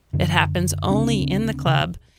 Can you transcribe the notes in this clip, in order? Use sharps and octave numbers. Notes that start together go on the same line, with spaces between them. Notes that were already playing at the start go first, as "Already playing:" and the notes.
F#2 D3
D2 C#3 C4 D4
C#3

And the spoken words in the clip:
it happens only in the club,